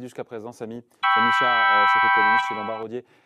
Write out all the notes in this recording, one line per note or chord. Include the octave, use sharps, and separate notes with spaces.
G5 B5 C#6 E6